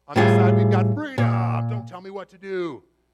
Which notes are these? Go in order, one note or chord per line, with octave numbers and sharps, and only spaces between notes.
A2 G3 F4 G#4
A#2